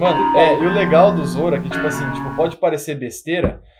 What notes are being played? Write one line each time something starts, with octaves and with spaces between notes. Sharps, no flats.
C#4 D#4 F4 A#5 B5
E2 D3 F3 G4 A4
C#4 D4 F#4 A4 D#5
A#2 C#3